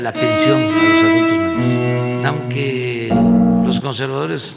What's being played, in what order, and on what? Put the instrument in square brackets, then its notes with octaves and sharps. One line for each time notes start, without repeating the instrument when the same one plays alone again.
[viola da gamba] D#4
E4
B2
[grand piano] B1 A#3 F5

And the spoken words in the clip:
la pensión a los adultos mayores, aunque los conservadores